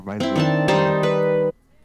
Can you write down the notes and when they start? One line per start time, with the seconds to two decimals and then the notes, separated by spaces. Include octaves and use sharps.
0.20 C4 E4
0.36 D#3 D4 A5
0.68 G3 D#4 C5 A5
1.03 B4